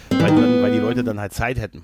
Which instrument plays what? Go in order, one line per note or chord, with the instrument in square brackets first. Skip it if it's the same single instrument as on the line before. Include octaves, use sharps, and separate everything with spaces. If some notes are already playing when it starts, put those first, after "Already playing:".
[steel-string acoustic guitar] C4
E3
D#3
B3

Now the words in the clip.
weil du dann, weil die Leute dann halt Zeit hätten.